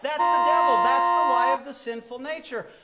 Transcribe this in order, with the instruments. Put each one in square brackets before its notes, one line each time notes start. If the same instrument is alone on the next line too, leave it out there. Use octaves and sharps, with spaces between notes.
[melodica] F4 A#5